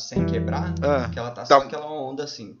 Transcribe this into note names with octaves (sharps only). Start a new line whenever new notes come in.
F2 E3 G3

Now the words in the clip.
Sem quebrar, Ah, que ela tá Tá. só aquela onda assim.